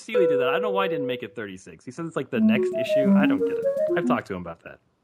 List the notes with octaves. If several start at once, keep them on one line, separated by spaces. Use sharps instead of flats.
B4
A3
F#4
E5
D#5
G3
C#4
A#4
C#5
D#5
F4
B3